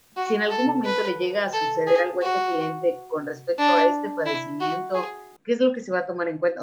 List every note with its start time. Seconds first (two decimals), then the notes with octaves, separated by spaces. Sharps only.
0.17 F#4
0.50 A4
0.85 B4
1.52 A4
1.87 G#4
2.22 F#4
3.58 D4
4.26 E4
4.60 F#4
4.94 G#4